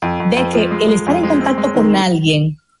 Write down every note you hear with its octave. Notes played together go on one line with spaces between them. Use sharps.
F2
F2
F2
F3
G#3
G#3
F2
G#3
C4
G#3
D#3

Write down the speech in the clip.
de que el estar en contacto con alguien,